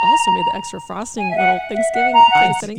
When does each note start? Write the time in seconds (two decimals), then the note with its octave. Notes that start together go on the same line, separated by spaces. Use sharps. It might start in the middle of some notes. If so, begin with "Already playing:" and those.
Already playing: A#5
1.18 G#5
1.31 E5
1.37 F#5
1.75 E5
1.94 F#5
2.13 A#5
2.31 F#5